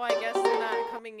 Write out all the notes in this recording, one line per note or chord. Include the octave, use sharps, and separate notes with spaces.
D5
G4
A#4
A4
A#4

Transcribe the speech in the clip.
I guess they're not coming